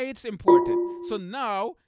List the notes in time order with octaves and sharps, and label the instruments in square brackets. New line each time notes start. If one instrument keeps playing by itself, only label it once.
[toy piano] F4